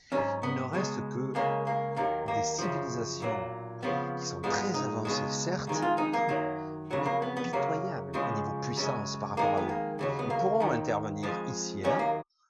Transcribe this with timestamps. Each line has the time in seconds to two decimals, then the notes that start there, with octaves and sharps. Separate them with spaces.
0.12 G#2 F#3 C#4
0.43 B3
0.73 C#2 B2 G#3
1.35 C#2 C#3 G#3 A#3
1.67 A#3
1.96 D#2 D#3 F#3 A#3
2.28 A#3
2.58 F#2 C#3 F3
3.20 B1 A#2 F#3
3.82 F2 C#3 F3 B3
4.44 G#2 F3 G#3 B3
4.74 D#4
5.05 C#2 B2 G#3
5.67 F2 D#3 G#3
5.82 F4
5.98 D#4
6.13 A#3
6.29 F#2 D#3 F#3
6.91 F2 C#3 F#3
7.06 A#3
7.22 B3
7.37 B3
7.53 F#2 C#3 F#3 A#3
8.14 C#2 C#3 F3 G#3
8.76 F#2 C#3 G#3
9.37 F2 D#3 G#3 A#3
9.57 B3
9.69 A#3
9.99 D#2 C#3 F#3
10.19 B3
10.30 A#3
10.60 D#2 D#3 F#3
11.23 F2 F3 G#3
11.84 D#2 D#3 F#3 C#4
11.99 A#3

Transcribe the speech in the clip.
il ne reste que des civilisations qui sont très avancées, certes, mais pitoyables au niveau puissance par rapport à eux. Ils pourront intervenir ici et là,